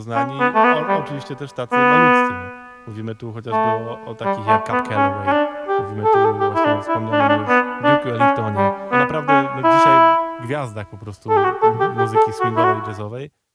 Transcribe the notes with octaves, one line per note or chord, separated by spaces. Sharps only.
C#4
B3
A3
B3
G3
B3
A3
G3
A3
B3
C#4
C#4
D4
G4
A4
G4
A4
G4
E4
D4
E4
D4
C#4
D4
B3
D4
C#4
G3
B3
C#4
E4
A4
G4
F#4
A4
G4
G4
A4
F#4
E4
F#4